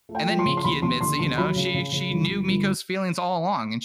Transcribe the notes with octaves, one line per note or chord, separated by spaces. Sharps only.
A3
G5
F3
C6
C#3
C6
D#2 B5
D#2 C6
D3 C6
D#2 C6
F#3 B5
C#3
C#3
C#3
G1
G1
G1